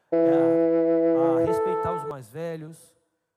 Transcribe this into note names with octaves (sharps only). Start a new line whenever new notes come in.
E3
A4